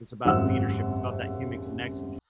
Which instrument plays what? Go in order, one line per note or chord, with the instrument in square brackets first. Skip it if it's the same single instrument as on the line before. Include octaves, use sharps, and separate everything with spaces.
[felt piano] D#1 G#1 F#2 C4 F#5 E6